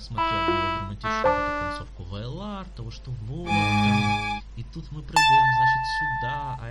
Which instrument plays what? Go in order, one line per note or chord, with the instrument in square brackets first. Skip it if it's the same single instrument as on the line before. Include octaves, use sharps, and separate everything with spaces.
[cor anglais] E4 [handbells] B5
[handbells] F4
[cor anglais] A3
[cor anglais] D4 [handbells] C5 A5 D6
[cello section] G#2 [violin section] G#5 D6
[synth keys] A5